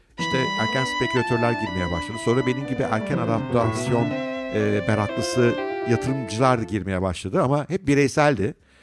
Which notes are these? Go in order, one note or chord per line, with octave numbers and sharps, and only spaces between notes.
E3 B5
E3
G3
A3
B3
D4
E4
F4 A5
E4
D4
E4
D4 B5
C4
D4
E4 B5
D4
B3 D5
B3
A3
G3
E3 C5
D3
C3
B2
A2 E5
B2
C3
D3
C4
D5
E4 C5
F4
E4
D4
E4 G4
F4
E4
D4
E4 A4
F4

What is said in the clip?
işte erken spekülatörler girmeye başladı. Sonra benim gibi erken adaptasyon e, meraklısı yatırımcılar girmeye başladı ama hep bireyseldi.